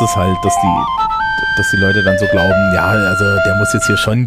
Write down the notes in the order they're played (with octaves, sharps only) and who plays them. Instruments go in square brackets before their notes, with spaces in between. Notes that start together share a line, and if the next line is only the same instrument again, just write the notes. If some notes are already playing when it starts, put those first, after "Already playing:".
Already playing: [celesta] F5 [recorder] C6
[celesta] F5
G5
A5
[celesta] A#5 [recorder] D6
[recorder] C6
[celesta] A5 [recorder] E6
[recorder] E6
[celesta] A5 [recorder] G6
[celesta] D5 [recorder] A6
[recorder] A6
[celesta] D5
[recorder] G6
[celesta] E5 [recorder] F6
[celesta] E5
[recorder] F6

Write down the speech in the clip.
es halt, dass die, dass die Leute dann so glauben, ja, also der muss jetzt hier schon